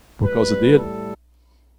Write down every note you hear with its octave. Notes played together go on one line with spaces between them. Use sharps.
A2 G3 B4
A4